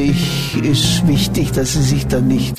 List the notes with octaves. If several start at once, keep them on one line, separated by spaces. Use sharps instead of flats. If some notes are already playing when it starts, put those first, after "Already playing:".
Already playing: F1
F3
C#3
A#2 D#3
A#1 F3
A#1 G3
C3
C2
G#3
C2
G#3
C3 A#3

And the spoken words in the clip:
ich, ist wichtig, dass sie sich dann nicht